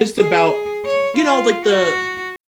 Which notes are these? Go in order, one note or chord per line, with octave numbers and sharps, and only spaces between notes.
G#4
C#5
F4
F#4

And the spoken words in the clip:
Just about you know, like the